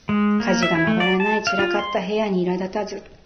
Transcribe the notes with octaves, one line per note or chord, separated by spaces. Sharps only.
G#3
A#3
E5
E4
A3
D5
A5
F5
F4
C6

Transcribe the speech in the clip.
家事が回らない散らかった部屋に苛立たず、